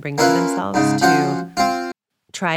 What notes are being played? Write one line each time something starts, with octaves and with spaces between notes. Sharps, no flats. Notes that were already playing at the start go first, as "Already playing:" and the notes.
A#3 C#4 E4 F4 B4
G#2 C#3
F3 C#4 F#4 C5
C4 F4